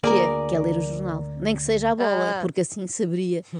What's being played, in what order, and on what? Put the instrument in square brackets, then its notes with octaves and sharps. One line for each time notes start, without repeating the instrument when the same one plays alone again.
[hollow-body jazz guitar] D2 A#3 G#4 [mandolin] A#4 D5